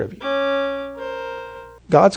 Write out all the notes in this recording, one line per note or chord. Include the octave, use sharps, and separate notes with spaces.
C#4 D6
A#4 C5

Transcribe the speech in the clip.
of you. God's